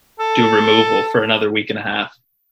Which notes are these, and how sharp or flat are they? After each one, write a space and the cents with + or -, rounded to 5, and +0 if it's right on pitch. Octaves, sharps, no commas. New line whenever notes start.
A4 +10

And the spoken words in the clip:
do removal for another week and a half